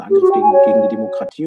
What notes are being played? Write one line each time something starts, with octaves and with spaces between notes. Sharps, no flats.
G4
F#4
G5
G#5
C#5